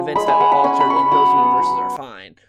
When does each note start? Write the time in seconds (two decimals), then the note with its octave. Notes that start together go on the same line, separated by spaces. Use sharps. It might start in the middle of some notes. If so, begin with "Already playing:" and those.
Already playing: F3 G#5
0.15 G#3 B5
0.28 G#5
0.40 G#3 F#5
0.52 B5
0.64 C#4 G#5
0.80 B5
0.88 C#4 C#6
0.96 B5
1.11 F#3 F#5
1.36 B3
1.60 F#3